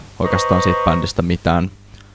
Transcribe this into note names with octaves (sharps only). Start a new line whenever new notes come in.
B4 C5 D#5 A#5 C#6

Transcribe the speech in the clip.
oikeastaan siitä bändistä mitään